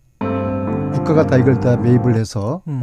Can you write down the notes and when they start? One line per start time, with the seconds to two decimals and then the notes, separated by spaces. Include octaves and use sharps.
0.21 G2 A3 C4
0.44 A1
0.67 D3 A3
0.92 F3
1.14 G2 A#3
1.38 A1
1.63 D3
1.86 F3